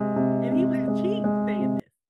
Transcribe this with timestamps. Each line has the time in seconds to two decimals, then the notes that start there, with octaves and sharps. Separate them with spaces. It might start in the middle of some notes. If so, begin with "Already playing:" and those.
Already playing: C3 G#3
0.16 C3
0.52 C3
0.88 G#3
1.24 G#3
1.60 C3